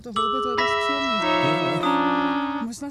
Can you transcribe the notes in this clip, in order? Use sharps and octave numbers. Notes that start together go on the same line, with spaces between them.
G#4 D6 E6 F#7
E5 B5 A#6 B6
F3 D#4 C#5
C#4 D4 A#5 D#6